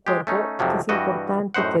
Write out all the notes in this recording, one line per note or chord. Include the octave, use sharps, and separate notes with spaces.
G#3 G4
A3 C#4 D#4
F2 G#2 C3 F3 F#3
G2 E3 G3 F#4 D#5
F#2 A2 D#4 C5 F#5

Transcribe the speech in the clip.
cuerpo que es importante que